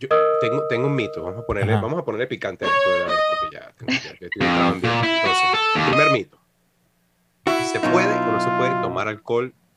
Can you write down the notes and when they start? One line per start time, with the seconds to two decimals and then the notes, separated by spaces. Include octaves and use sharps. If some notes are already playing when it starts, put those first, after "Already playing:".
0.11 A#4 D#5 D#6 E6
2.63 C#5
3.09 D#5
4.41 F2
4.84 A#2
5.03 E4
5.27 F#4
5.54 A4
5.75 D#2
5.93 D#5
7.47 E4 F#4
7.83 B2 F#3 D#4 F4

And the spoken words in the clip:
Tengo, tengo un mito, vamos a, ponerle, vamos a ponerle picante a esto de una vez porque ya, estoy entrado en birra. Entonces, primer mito. ¿Se puede o no se puede tomar alcohol